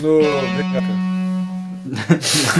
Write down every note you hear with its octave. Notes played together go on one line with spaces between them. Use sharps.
F#3 C#5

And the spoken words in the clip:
No... Obrigado, cara.